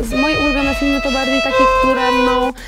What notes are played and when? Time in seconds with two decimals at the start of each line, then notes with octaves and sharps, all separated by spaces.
0.12 D#5
0.59 E5
1.05 E5
1.51 C5
1.96 B4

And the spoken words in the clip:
moje ulubione filmy to bardziej takie, które mną